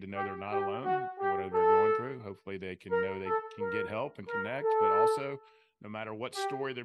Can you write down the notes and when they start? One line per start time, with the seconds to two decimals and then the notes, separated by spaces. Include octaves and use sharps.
0.16 G4
0.51 G4
0.85 F#4
1.19 G4
1.53 A4
2.90 A#4
3.25 A4
3.59 A#4
4.28 A#4
4.62 A4
6.34 G4